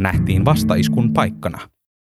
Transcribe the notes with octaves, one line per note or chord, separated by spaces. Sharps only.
A#1 F2 D#3 F#3
D#3 A3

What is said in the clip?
nähtiin vastaiskun paikkana.